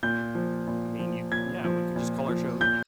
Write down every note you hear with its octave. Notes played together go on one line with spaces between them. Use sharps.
A#2 G6
F3
A#2
F3
A#2 G#6
F3
A#2
F3
A#2 G6